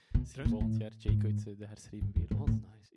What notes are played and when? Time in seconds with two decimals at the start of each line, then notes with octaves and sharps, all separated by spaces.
0.15 B2
0.45 A#2
0.61 A2
1.08 G#2
2.01 G2
2.16 F2
2.31 G#2
2.47 A2